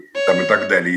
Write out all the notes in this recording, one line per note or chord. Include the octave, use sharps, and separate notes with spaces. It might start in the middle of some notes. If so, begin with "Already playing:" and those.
C#5